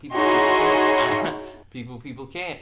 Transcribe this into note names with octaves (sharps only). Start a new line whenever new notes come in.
D#4 E4 F#4 G#4 C#5 C6